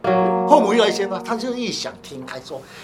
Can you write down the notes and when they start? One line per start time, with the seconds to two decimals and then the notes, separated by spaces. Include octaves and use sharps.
0.04 F#3 A#3